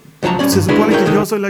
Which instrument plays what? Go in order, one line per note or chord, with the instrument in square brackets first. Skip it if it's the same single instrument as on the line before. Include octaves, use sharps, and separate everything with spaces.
[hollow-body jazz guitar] C#2 F3 F#3 A5 A#5
G3 C#4 D5
G2
G#3 D4 E4 F#4 G#4 B4
E4 G#4 A#4 C#5 D5 G5
D2 D#3 G#3 A3